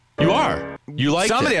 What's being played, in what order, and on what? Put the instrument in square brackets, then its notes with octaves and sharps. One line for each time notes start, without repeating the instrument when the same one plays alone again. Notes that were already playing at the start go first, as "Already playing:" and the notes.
[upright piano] C#2 C#3 F3 D5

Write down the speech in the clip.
You are. You like Somebody it.